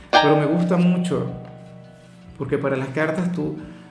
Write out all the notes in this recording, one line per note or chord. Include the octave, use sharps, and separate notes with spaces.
D#3 D5 G5 G#5 A#5